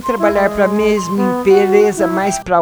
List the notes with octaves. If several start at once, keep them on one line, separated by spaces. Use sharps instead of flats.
C6
E4
G#3
C6
B3
F#4
E4
G5